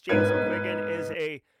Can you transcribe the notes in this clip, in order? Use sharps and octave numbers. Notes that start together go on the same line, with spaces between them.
G#2 B3 B4 G#6